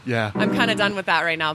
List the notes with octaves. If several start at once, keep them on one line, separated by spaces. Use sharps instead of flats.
B2 G3 B3 D#4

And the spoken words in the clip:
Yeah. I'm kind of done with that right now.